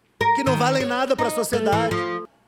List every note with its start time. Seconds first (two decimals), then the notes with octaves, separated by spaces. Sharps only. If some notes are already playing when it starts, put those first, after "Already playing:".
0.21 A#4
0.47 D#3
0.80 C#5
1.19 D#4
1.53 A3
1.73 E3
1.91 F3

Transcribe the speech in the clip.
que não valem nada para a sociedade.